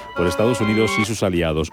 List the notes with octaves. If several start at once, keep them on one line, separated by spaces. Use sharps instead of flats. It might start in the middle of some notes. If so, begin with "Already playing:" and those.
Already playing: B5
C#4
C#4
B5
G3 C6
C#6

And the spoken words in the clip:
por Estados Unidos y sus aliados.